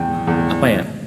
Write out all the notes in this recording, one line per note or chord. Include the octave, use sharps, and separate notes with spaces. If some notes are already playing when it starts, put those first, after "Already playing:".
Already playing: E2 G5
E2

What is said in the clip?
apa ya?